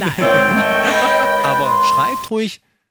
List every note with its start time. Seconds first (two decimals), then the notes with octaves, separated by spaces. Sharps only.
0.21 G#1 C4 C5 C#5 G5 E6
0.55 A3 D#5
0.91 B4
1.63 C6